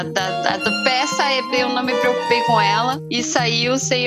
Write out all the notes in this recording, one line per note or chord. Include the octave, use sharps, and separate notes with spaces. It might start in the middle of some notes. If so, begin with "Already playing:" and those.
C#5 F5
F6
C6
C#4
B4 D5
A#5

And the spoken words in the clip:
A da, a do pé saiu, eu não me preocupei com ela e saiu sem